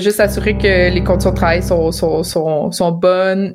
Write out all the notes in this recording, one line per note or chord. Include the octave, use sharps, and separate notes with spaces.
C2 G#2